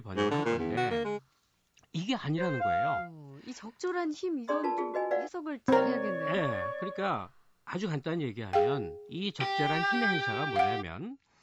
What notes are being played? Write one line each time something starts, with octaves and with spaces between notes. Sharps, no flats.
G#2
D3
A#2
E2
F#4
A#3
G#3
C5
F5
D4 G#4 D5 C6 D#6 E6
F4 A#4 B4 A5
F4 G#4
F#4 B4 D#5 G#5
B4 D5 F5 F#5
C4 A#4 C#5 D5 C#6
G#4 F5 G5
G4
F5 F#5